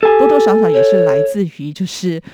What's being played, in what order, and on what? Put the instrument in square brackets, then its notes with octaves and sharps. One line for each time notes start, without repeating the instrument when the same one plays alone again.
[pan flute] G4 [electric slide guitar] A4 G#5
[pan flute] C#5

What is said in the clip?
多多少少也是来自于就是